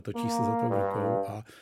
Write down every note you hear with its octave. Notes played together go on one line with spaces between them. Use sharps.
A#3
G2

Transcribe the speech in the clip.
točí se za tou rukou a